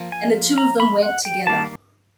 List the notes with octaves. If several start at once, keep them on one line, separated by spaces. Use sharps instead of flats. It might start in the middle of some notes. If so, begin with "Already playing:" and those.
Already playing: F3 A#3
G#5
A#5
B5
F#5
G5
D#3 G3 A#3 A5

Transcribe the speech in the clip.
and the two of them went together.